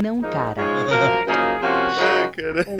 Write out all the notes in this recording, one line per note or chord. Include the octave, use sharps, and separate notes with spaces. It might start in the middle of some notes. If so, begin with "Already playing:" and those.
G#2 F3 A#3 D#4
G#2 F3 G#3 C#5
F#2 F3 A#3 A#4
F#2 C#3 F3 A#3 D#4 G#4
C3 F3 A#3 C#4 F4 F#4
F#2 C#3 G#3 D#4